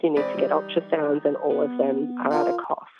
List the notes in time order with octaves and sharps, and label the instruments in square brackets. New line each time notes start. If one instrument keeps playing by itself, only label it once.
[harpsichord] E3 [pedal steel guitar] G#3 B4 [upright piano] C4 D5
[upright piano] G3 [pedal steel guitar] D#4
[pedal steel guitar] B3
[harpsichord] F3 F4 A#4